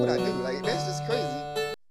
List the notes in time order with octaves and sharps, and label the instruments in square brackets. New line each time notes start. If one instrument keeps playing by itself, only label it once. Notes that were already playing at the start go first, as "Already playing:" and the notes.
Already playing: [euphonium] B2 [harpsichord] D4
[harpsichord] F#3
D3
D3
A4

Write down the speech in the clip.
would I do? Like, that's just crazy.